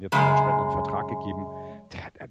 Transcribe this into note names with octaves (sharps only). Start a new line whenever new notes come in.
F#2 C#3 G#3